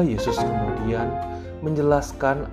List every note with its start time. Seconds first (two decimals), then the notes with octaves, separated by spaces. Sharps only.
0.18 C5
0.28 A#4
0.37 C2 A#2 F4 G#4
0.68 F#4
0.98 F4 G#4